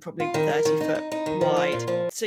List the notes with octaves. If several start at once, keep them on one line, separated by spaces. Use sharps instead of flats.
F4
D#3
A#4
D#3
D#4
D#4
D#4
D#3
F3
F4
A#2
F3